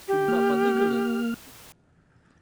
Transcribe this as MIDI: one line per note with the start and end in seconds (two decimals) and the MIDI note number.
0.08 1.19 67
0.28 1.34 58
0.28 1.34 89